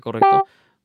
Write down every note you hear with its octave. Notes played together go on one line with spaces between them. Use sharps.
G4